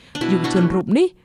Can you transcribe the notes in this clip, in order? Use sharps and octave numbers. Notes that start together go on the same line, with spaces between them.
D4
B2 E4
D4 F#4
A3 C#4